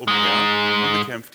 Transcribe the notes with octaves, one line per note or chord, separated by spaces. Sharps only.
G#2 G#3